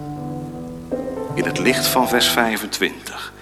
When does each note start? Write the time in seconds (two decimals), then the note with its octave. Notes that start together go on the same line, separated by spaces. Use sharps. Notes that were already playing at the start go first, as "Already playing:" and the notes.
Already playing: D3
0.16 E2
0.54 E2
0.92 C4 C5
1.17 A4
1.29 D3
1.42 C5
1.67 E2 E5
2.05 E2 G5